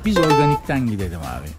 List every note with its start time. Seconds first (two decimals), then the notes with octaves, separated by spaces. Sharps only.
0.16 C5
0.23 E5
0.30 A4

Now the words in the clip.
Biz organikten gidelim abi.